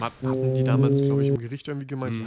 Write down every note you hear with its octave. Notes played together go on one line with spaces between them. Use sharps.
C3
C#3